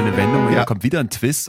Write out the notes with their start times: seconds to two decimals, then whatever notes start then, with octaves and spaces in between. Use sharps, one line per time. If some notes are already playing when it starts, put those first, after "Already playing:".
Already playing: B2 A#4
0.13 B3
0.20 G#4
0.34 G#3